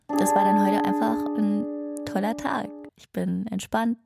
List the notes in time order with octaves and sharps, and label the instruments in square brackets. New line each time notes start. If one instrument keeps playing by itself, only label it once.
[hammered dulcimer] D4 G#4